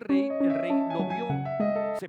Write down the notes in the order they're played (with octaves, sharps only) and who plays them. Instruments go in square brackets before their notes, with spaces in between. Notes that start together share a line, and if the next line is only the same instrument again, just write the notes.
[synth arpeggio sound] C#4 [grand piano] C#5
[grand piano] D#5
[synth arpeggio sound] C#4
[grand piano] E5
[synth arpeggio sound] C#4 [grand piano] A5
[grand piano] G#5
[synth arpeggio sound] F#3
[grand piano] G#5
[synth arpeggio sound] C#3 [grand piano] F#5
[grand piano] E5
[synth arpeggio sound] G#3 [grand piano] D#5
[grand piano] A4